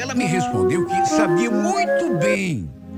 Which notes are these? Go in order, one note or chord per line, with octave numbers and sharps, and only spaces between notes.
B3
B3
F#4
F4
G5
D#4
F4
G#3
F5
C#5
F4
C5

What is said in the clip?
ela me respondeu que sabia muito bem